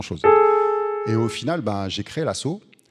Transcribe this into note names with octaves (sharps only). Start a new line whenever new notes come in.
G#4 A4